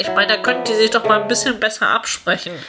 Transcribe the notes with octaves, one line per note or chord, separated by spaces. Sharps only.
F#3 E4
F3 B3 D5 E5
A#3
C#3 G#3 A3 G5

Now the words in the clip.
Ich meine, da könnten die sich doch mal ein bisschen besser absprechen.